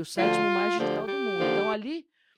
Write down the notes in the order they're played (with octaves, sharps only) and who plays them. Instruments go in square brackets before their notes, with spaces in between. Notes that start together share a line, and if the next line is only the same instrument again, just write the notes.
[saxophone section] D2 D3 F3 F4
D2 D3 F3 G4
G4
D#2 D3 F3